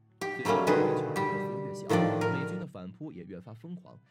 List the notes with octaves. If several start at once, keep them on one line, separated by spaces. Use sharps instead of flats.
G4
F#3 G3 A3 A#3 C#4
B2 D3 D#3 G#4 B4
G3 G4
A2 D#3 F3 D4 D5
A#4